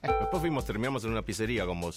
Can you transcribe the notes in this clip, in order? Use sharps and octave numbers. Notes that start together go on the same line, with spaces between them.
A4 B4 G5